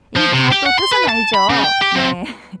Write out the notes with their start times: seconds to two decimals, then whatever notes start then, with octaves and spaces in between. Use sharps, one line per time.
0.16 F3
0.33 C3
0.52 G4
0.66 F#5
0.79 C6
0.92 B4
1.09 A5
1.35 B5
1.50 C#3
1.64 G5
1.81 G4
1.95 C3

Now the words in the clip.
이 다 또 뜻은 알죠? 네.